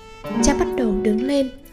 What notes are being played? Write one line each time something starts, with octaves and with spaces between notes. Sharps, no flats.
D3
G#3
A#3
F#4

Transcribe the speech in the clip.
Cha bắt đầu đứng lên